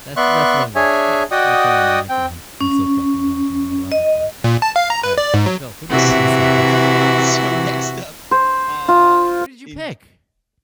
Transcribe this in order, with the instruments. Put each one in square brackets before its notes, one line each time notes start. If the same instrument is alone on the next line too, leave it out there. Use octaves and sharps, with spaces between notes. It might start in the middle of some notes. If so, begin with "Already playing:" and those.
[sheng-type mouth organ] B3 D5 E5 C6 C#6 F#6
D4 G#4 C#5 E5 G#5
F#4 D5 D#5 F#5 G5 D#6
C4 G5
[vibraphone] C#4
D#5
[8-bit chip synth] A#2
A5
F5
A#5
B4
D5
G#2
F#3
[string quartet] C3 E3 [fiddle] F#4 E5
[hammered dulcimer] C5
F4